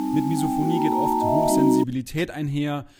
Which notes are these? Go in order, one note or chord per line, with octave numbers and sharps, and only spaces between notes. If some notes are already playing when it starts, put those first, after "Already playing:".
Already playing: G3 C4 D#4 G#5 A5
G#5
G5
G5
A#3 D#4 F#4 G#5
A5
A#5
A5
A#5
A5
D#5
E5
G3 C4 D#4 F#4 A#5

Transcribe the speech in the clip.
Mit Misophonie geht oft Hochsensibilität einher.